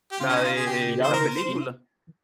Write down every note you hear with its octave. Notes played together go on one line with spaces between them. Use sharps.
G4
C#3 F4
C#4
D#4
F4
G#4
G4
C5
A#4
C5
C3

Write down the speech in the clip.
La de la película.